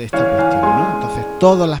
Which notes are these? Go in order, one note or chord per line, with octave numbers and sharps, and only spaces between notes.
E3 C#5 F5
E3 F5 G#5
G#3 G#5 C6